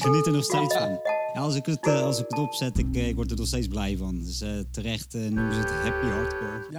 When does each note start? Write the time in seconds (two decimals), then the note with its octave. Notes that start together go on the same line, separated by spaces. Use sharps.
0.01 A4 G#5
0.50 F#4 F5 B5
0.71 D#5
1.05 D#5 F#5 A5
1.83 D#4 E4 F#4 G#4 A#4 D5
2.33 A5
2.75 B1 C4
5.36 D1 G4 A4 B4 C#5 G6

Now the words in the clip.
geniet er nog steeds van. Ja, als, ik het, eh, als ik het opzet, ik, ik word er nog steeds blij van. Dus eh, terecht eh, noemen ze het happy hardcore. Ja.